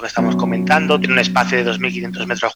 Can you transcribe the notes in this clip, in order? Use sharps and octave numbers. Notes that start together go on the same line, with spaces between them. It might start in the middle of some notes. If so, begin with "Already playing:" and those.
F#2 B2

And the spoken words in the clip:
que estamos comentando. Tiene un espacio de 2.500 metros